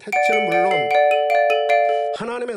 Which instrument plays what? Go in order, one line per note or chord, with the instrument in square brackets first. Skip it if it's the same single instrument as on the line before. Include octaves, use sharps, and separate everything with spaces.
[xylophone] D5 F#5 D7
D7
A4 C#7
D5 F#5 D7
A4 C7
D5 F#5 D7
A4 D#7
D5 F5 D7
A4 D#7
D5 F5 D7
A4